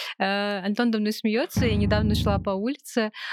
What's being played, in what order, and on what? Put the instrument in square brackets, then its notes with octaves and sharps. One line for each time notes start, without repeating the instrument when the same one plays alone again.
[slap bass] A#1 D#2 G#2 G#3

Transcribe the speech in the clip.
Э, Антон давно смеется. Я недавно шла по улице